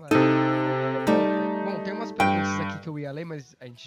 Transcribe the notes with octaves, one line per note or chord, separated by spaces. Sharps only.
C3 D#4 A4
G3 A3 D#4
G2 G5